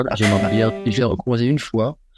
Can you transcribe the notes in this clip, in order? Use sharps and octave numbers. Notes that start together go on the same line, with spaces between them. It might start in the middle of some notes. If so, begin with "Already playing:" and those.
G3 E5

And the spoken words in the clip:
J'ai recroisé une fois.